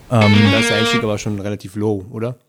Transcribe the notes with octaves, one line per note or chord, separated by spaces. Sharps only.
A4
A#3
C#4
A#3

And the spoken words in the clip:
Ähm, Da ist der Einstieg aber schon relativ low, oder?